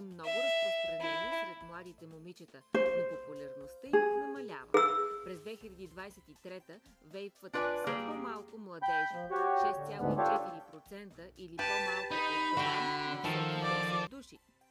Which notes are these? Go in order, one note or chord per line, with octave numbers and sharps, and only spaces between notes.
E5
E4
C5
G#4
G#4 E6
D4 F4 B4 D5 G#5
G3 A#3 G#4
G5 B5 G6
F3
F#4 G4 C#5
D3
D2 G#2 D3 B3
D4 F4 G4 A4 C#5
G4 B4 A5
D#4 D#5 B5
D3 F#4 G5
D#3 F3 A4
D5